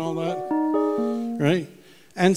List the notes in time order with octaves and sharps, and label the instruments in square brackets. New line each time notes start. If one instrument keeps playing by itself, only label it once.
[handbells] F#4
D5 F#5
D#4
G#4 D5
A#3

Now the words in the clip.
all that, right? And